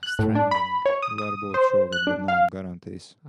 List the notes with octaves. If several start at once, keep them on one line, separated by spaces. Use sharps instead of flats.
F#6
A2
D4
B5
C#5
D#6
D#6
C5
F#6
D4
F5